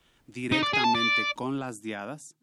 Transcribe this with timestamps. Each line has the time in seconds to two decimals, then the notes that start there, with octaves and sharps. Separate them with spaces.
0.52 D#4
0.63 D5
0.73 G#4
0.84 A5
0.95 D5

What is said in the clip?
directamente con las diadas